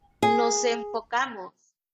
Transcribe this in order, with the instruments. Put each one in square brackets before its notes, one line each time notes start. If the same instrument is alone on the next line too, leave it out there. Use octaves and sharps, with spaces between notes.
[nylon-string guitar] G#4